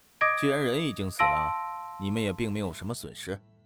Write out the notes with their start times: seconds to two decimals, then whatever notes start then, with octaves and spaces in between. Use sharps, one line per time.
0.21 D#5 D6 D#6 G#6 A#6 D7
1.19 F5 A5 C6 E6 A#6 D7